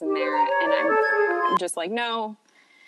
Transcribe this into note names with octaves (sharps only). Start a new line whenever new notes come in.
G4
C5
A#5
C#5
D5
C#5
A4
G#6
G#4
F4
C6